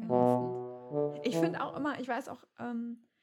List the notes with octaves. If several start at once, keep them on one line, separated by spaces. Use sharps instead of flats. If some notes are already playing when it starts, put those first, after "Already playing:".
B2
D3
E3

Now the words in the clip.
Wenigstens. Ich finde auch immer, ich weiß auch, ähm,